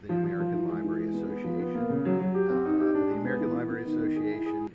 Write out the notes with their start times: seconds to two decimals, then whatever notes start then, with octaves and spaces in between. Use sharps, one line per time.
0.09 F3
0.24 F3
0.40 F3
0.54 E3
0.69 G#3
0.84 E3
0.99 G#3
1.14 B3
1.29 B3
1.44 F3
1.60 B3
1.75 A#3
1.89 C#3
2.05 F#3
2.19 F#3
2.34 G4
2.50 C4
2.65 D#4
2.80 G4
2.95 D4
3.10 G#3
3.25 B3
3.40 E3
3.55 B3
3.71 B3
3.85 D#3
4.01 D#3
4.16 G#4
4.31 E4
4.46 G#4